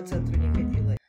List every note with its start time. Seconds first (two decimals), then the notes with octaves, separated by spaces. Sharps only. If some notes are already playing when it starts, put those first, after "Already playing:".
0.12 D#1
0.34 D#2
0.54 G#3 B3
0.73 G1 G#2